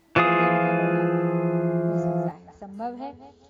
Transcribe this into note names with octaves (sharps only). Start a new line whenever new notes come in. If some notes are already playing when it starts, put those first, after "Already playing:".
E3 F3 F4 G#4 D#6